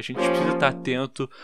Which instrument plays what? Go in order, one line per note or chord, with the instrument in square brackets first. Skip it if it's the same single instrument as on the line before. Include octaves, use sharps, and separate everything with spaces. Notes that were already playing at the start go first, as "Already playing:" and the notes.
[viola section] F3 A#3 C#4 G4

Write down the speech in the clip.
gente precisa estar atento